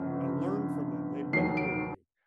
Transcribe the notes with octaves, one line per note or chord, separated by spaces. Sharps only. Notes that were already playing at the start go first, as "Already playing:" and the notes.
Already playing: G1 F2 C#3
F1 D#2 D#3 F#3 C7
D7